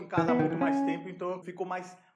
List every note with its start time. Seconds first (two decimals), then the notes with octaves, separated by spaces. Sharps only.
0.18 E3
0.28 B3
0.39 D#3
0.50 E3
0.61 C#4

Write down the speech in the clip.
em casa há muito mais tempo, então ficou mais